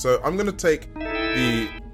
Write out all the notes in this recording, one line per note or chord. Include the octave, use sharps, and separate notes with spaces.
D#4 E4 A4 E5 G5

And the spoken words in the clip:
So I'm gonna take the